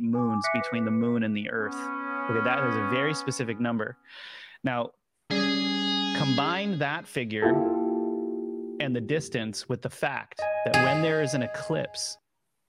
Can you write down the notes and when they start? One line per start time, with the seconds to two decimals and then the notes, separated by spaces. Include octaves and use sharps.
0.15 G#5 D6
0.44 E5 D6 F#6 A#6 B6 C#7
0.61 B4
1.58 B3 C#4
5.31 G3 C#4 G#4 D5
7.42 A#3 E4 F4 G4 A4
10.39 D#5 G#5
10.74 G#4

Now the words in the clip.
moons between the moon and the Earth, okay, that is a very specific number. Now, combine that figure and the distance with the fact that when there is an eclipse,